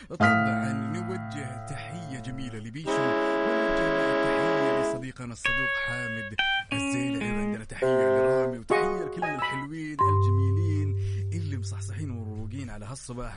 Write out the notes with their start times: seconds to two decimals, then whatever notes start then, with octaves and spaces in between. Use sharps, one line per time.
0.20 A2 F5 D#6 F6 B6
2.86 G#3 C#4 E4
5.46 C#5
6.39 G5
6.72 C#4
7.21 G#3
7.82 C3
8.70 F4 F#4 G#4 D#5 C#6
9.22 D#5 G#5
9.39 B5 E6
9.99 G2 C6